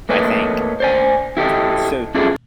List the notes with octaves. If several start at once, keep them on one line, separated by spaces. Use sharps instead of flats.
A3 A#3 A4 B4 C#5 D#5
C5 D5 G#5
E4 G4 A4 D#5
C#4 D4 E4 F4 G#4 A4